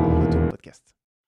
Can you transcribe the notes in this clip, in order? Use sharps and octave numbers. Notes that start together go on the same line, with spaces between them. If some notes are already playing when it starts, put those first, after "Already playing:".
Already playing: E1 D#2 D#3 E4